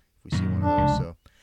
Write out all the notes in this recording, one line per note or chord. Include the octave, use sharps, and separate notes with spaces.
F#2 A#2 D#3
D4
F1 C#2